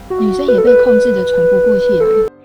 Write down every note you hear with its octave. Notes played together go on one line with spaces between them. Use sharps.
F#4
B4
A4
B4
B4
A4